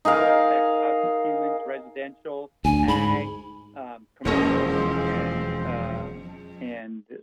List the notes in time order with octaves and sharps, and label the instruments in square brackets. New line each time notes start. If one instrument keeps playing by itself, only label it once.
[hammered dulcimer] D#4 G#4 A#4 F5
[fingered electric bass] D2 [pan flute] G#5
[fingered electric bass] G#2 [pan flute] B5
[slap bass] E1 [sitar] F2 G#3 D#5 [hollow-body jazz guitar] E3 A#3 [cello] F3 C4